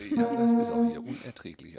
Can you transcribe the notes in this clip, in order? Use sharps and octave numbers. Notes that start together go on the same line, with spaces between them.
A#3